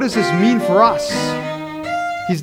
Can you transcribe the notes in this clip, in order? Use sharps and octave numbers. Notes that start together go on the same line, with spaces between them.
F4 G4
D4
D#3 B3
D#4
F5